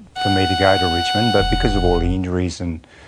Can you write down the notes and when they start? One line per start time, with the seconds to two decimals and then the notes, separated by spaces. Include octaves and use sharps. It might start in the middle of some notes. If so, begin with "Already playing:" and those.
0.18 F#5
1.40 E1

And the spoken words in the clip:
for me to go to Richmond, but because of all the injuries, and